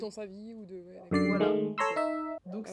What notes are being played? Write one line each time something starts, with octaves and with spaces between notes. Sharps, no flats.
F#2 D3 D5 C7
D#3 G#3 A3
A4 C#5 A#5 C6 E6
D#4 E5